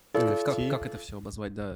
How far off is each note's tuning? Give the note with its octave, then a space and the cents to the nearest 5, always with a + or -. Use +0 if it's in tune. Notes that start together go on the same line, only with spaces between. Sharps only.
F4 -35 A4 -30 D5 -35